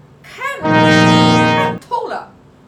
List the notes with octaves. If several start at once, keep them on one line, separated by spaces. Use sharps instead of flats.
F1 A#1 D#3 D#4